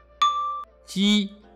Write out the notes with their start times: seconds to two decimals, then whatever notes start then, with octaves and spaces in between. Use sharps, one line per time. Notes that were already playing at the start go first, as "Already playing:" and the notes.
0.22 D6